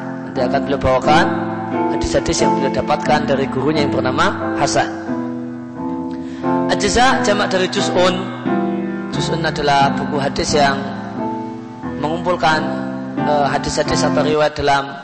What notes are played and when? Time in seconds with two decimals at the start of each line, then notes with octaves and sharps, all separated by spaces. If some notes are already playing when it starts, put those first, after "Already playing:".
Already playing: C3 F3 A3
0.35 E2 C3 G3 C4 F4
1.03 A2 F3 C4 E4
1.70 E3 B3 F4 A4
2.38 F3 A3 E4 A4
3.05 E2 B2 A3
3.73 G2 E3 A3 E4
4.40 E3 A3 E4 G4 C5
5.07 B2 B3 E4 B4
5.75 F2 E3 B3
6.42 C3 F3 C4 F4 A4
7.10 B2 B3 E4 B4
7.77 B2 B3 E4 G4
8.45 E3 G3 B3 F4
9.12 D2 D3 F3
9.79 B2 G3 C4
10.48 A2 E3 G3 C4
11.15 B2 A3 E4 A4
11.83 E2 B2 B3
12.50 C3 G3 C4 E4
13.17 F2 D3 A3 D4 G4
13.85 C2 C3 F3 C4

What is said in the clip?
nanti akan beliau bawakan hadis-hadis yang beliau dapatkan dari gurunya yang bernama Hasan. Ajza jamak dari juz'un. Juz'un adalah buku hadis yang mengumpulkan hadis-hadis atau riwayat dalam